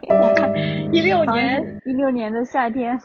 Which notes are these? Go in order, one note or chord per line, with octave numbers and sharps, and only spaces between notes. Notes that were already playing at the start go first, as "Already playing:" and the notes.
G3 D5 E5
G#2
D#3
G#2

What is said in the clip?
我看一六年 是一六年的夏天。